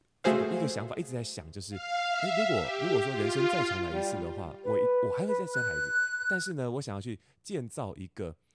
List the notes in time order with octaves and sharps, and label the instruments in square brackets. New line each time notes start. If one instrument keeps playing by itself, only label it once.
[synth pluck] A3 F#4 G#4 C5 F5
[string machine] F5
E5
G4
F4
[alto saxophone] G3
[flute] B4
B4
F#6